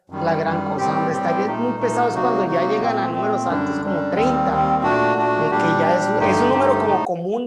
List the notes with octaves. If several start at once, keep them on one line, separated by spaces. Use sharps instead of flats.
F#2 D#3 G3
F#2 D#3 G3
A2 G3 C4 G4
A2 G3 C4 G4
A#2 A3 D#4
A#2 A3 D#4
C3 F#3 A#3 D#4 F#4
C3 F#3 A#3 D#4 F#4
A#2 A3 C4
A#2 A3 C4
F#2 D3 G3 D4
F#2 D3 G3 D4
D#2 D#3 G3 C4
D#2 D#3 G3 C4
A#2 A3 D4 F#4
A#2 A3 D4 F#4
A#2 G3 D4 G4
A#2 G3 D4 G4
G2 D3 A3 D#4 G4
G2 D3 A3 D#4 G4
A2 A3 D#4